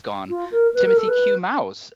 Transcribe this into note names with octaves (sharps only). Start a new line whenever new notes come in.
F4
A#4
B4
A#4
A4
B4